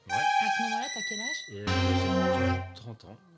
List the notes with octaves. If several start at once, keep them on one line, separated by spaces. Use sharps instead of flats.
G5 G#5
B6
F#2 C4 G5